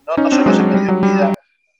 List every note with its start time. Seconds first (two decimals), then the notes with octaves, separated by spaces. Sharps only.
0.17 C#4 D#4
0.32 C4 D4
0.46 F#3 G#3
0.60 F#3
0.74 G3
0.88 F#3
1.03 G3